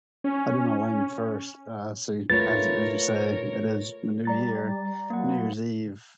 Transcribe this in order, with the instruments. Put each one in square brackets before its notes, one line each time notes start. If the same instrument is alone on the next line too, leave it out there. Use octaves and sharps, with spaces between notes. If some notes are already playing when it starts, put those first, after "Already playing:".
[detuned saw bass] C#4
[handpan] A3 F4 B4 [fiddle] A#4 C#5 [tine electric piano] A6
[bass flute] G3 [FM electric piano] D5 A#5 A6
[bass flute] F#3 [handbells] A#3 F#5